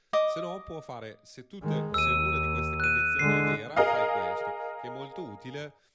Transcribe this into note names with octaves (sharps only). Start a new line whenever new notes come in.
D#5 D6 D#6
D#3 G#3
D#2 E6 D#7
F#6 D#7
D3 G#3 C7
G#4 A#4 D#5 F5